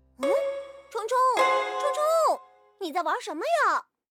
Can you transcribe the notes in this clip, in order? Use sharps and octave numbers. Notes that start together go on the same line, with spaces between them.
C#5
G#4 C5 F#5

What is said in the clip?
嗯，冲冲，冲冲，你在玩什么呀？